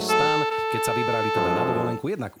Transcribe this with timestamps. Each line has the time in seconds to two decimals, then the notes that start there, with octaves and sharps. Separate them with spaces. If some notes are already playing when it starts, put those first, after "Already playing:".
Already playing: G#2 F#3 A3
0.09 A4
0.50 A4
1.33 F#2 F3 G#3